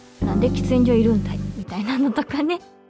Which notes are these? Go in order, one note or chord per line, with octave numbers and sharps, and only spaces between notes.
G1 G2 F3 C#4